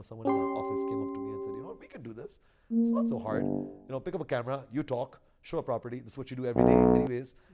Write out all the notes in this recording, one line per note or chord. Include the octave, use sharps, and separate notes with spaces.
C#4 G4 C6
A#3
G1
B1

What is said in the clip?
someone in my office came up to me and said, you know, what, we can do this. It's not so hard you know, pick up a camera, you talk, show a property. This is what you do every day. Anyways,